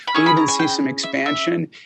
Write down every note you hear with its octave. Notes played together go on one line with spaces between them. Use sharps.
B5
C#4 E4 G#4 C#6
B5
A#5
G#5
G5
E5
E5